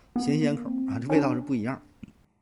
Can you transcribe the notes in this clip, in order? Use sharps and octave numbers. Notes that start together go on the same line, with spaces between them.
B3
A#3
C4
C#4
D4